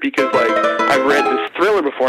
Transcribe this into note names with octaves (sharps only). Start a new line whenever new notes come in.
E4 C5
E4 B4
E4 C5
D#5
B4 D5
E4 B4
E4 C5
E4 F#5
G#5
G#4 G5